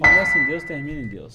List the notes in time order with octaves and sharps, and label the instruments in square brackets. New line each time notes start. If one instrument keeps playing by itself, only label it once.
[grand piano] B6